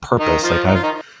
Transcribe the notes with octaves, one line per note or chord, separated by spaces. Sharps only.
D#3 D#4
F3 F4
D#4
F4
D#3 D#4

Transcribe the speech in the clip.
purpose. Like i've